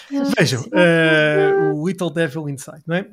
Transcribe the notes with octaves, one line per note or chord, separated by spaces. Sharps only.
C#4
D#4
E4
G4